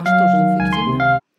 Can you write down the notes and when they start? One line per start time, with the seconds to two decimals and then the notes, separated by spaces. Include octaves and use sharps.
0.06 F#3 F5
0.33 D#3
0.59 C#2 G#5
0.73 C6
0.87 C3
1.00 F5